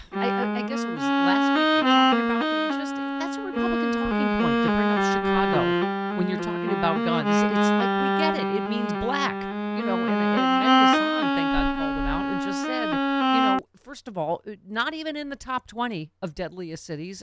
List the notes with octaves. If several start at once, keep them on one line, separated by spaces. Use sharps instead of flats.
G3
G#3
A#3
C#4
D#4
C4
A#3
D#4
C#4
A#3
G#3
A#3
G#3
G3
G3
F3
G3
G#3
F3
G3
A#3
G#3
G#3
G3
G3
G#3
G3
G#3
A#3
G#3
C4
C4
D#4
C#4
C#4
D#4
C#4
C4